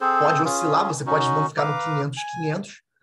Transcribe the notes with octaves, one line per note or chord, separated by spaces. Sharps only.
C4 G#4 A4 C5
C#4 F4 G#4
C#4 D#4 F#4
B4 F5 A#5 D6
G#5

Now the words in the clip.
pode oscilar, você pode não ficar no 500, 500,